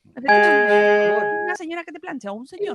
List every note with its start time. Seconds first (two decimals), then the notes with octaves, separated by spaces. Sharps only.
0.28 G#3 G#5 G#6
0.68 G#3